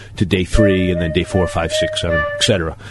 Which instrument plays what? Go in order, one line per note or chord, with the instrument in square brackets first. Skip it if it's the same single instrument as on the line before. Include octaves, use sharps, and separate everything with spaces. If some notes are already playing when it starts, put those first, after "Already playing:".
[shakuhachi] D5
D#5
D5
D#5
D5